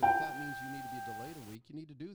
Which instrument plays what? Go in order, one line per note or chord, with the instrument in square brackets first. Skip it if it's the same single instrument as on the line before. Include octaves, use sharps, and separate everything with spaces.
[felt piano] G5